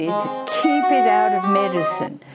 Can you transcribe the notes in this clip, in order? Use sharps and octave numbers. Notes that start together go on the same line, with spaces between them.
G#3
C4
D#5
F#5
F#4
G4
C4
D#5
F#3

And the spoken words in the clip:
is keep it out of medicine.